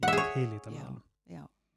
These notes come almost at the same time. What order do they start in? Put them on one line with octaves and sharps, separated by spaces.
F#5 E5 G#4 C#5